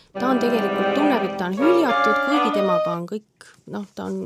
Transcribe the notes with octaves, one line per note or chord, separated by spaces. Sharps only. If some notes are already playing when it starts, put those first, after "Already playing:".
E2 G#2 C3 G3
C#3 F#3 G3 A#4 C#5
C#4 D4 D5 F5
B3 D4
D#5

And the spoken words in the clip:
Ta on tegelikult, tunneb, et ta on hüljatud, kuigi temaga on kõik noh, ta on